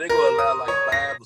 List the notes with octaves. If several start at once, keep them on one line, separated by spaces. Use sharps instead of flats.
A#4
D#6
C#5
A#6